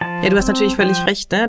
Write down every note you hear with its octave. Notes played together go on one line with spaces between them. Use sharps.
F3 A5
C4
F3 G5